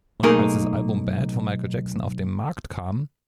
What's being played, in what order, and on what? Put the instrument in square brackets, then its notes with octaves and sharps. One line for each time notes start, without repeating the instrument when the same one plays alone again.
[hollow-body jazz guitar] B1 A3 A#3 D#4 G#4 A#4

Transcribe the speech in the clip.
Und als das Album Bad von Michael Jackson auf den Markt kam,